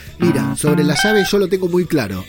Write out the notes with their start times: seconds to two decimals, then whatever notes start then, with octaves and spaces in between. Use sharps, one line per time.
0.22 A2 C#3
0.67 F3
0.95 F#5 G5